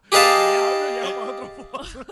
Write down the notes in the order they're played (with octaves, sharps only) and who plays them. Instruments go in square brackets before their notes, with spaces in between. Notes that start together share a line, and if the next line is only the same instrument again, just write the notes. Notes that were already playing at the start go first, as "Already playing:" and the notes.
[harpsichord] G4 G#4 B4 D#5 F5 A5